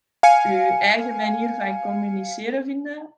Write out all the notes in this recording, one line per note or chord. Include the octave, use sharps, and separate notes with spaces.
F5 G#5 C#7